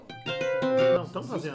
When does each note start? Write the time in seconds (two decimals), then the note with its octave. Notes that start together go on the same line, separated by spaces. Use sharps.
0.09 G5
0.26 C5 F5 A#5
0.41 B4
0.62 C4 C5
0.77 F#4 G4 F5 D6